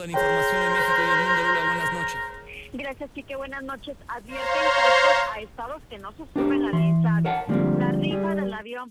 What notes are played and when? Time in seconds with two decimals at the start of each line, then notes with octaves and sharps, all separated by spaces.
0.14 G#4 A#4 C5 C#5 G5
4.28 C5 C#5 F5 A#5 C6
6.36 D4 G4 A#4 C5
6.73 E3 C6
7.25 A#4 C#5 F#5 G5 A5
7.49 D3 F3 G3 G#3 A#3 C4
8.11 G3 G#4